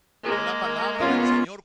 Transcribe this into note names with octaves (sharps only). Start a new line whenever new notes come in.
G#3 A#3
B3 C#4 F4